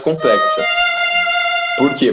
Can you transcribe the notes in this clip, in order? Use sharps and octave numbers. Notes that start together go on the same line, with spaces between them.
D#5
F5
F5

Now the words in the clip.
complexa. Por quê?